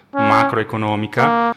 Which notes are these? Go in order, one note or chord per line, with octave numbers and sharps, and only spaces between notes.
C#4
A#3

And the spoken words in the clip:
macroeconomica,